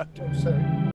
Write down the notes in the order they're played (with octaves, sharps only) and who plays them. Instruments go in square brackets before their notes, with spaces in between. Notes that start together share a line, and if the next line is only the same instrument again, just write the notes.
[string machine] D#2 C#3 E3 G3 G5
E5